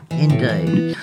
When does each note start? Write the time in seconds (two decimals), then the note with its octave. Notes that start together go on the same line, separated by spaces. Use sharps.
0.11 E3
0.30 A2
0.49 E3
0.67 B3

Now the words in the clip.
Indeed.